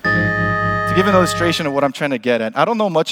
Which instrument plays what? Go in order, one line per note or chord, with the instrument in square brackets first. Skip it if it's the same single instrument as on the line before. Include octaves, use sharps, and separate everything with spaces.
[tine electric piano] A1 G#2 F3 [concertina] G#4 D#5 [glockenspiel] A6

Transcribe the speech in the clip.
To give an illustration of what I'm trying to get at, I don't know much